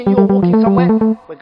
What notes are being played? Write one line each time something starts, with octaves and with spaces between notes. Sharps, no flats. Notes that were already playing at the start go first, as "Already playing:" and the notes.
G3
G3
G3
F3
A3
G3
F3
A3
A3